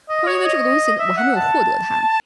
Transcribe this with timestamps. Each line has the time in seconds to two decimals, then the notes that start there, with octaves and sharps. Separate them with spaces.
0.09 D#5
0.27 C#5
0.45 D#5
0.99 E5
1.17 F#5
1.36 A5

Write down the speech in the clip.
他说因为这个东西我还没有获得它，